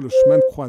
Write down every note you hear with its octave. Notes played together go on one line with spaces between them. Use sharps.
C5